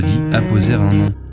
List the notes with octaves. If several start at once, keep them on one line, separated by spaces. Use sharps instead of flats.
D#3
F#3
D#3
D#3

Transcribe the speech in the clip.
d'y apposer un nom.